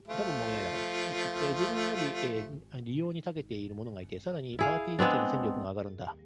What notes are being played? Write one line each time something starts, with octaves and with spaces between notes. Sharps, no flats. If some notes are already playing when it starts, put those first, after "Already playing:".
F3 A3 F4
E4 G#4 F5
G#3 B3 C4 D4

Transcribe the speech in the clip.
多分揉めないだろう。えー自分より、えー利用に長けている者がいて、さらにパーティー自体の戦力が上がるんだ。